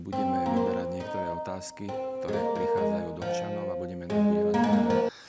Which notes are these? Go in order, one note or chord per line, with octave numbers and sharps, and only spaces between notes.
C4
A#3
C4
D#4
C4
G#3
A#3
A#3
G#3
F3
G#3
A#3
G#3
A#3
F3